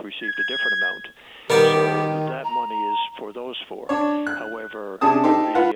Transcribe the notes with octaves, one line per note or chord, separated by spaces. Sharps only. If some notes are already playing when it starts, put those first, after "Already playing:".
G#6
D#3 G3 B3 G4 A#4 D5
A#5
D4 C#5
F#6
C3 C#4 D4 G#4 A5 D#6
D#4 G4 A4 C5
F4 B4 F#5